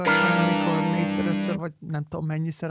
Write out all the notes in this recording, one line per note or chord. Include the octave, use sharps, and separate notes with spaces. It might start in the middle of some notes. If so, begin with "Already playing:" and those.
G2 E3 D4 A#4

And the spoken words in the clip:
aztán, amikor négyszer, ötször, vagy nem tudom mennyiszer